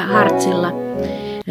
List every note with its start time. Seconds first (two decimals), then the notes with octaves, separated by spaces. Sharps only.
0.08 B2 F#3 F#4 B4
0.20 E4
0.29 C#4 F#4
0.50 B2 F#3 G#3
0.71 B3
0.91 E2 C#3 F#3 G#3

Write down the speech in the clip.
hartsilla